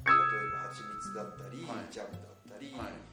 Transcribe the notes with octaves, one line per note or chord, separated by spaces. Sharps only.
D#6 E6 G#6 C#7